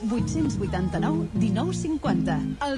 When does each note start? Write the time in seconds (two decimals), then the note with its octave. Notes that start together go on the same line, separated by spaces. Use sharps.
0.18 C2 F#2 A2 D#3
0.68 D#2
0.95 E3 G#3
1.35 A#2 F3
2.05 D#3 G#3 C4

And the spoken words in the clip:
889 1950. El